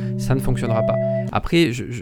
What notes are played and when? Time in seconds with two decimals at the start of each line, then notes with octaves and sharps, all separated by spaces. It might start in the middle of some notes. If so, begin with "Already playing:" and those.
Already playing: B2 G3
0.66 E5